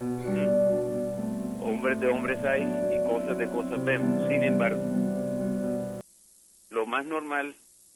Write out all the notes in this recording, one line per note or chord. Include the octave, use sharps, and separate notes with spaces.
B2
G3 D4 F#4
B2
G3 D4 F#4
B2
A3 C4
B2
A3 C4
A2
F#3 B3 D4
A2
F#3 B3 D4
F#3
C4 E4
F#3
C4 E4
C3
E3 G3 B3 D4
C3
E3 G3 B3 D4
C3
G3 B3 F#4
C3
G3 B3 F#4
B2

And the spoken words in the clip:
hmm, hombres de hombres hay y cosas de cosas vemos. Sin embargo, lo más normal